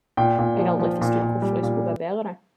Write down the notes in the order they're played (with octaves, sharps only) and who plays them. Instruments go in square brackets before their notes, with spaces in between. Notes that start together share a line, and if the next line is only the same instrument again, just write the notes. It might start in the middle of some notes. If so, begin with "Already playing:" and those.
[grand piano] A#2 G5
A#2
F3
F3
A#2
A#2
G3
A#2